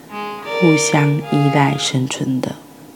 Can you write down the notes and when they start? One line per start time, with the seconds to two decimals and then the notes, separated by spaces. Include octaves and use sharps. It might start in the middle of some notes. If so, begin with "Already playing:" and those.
0.11 G#3
0.45 A#4 D5
1.22 G#4 F5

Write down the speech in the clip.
互相依赖生存的。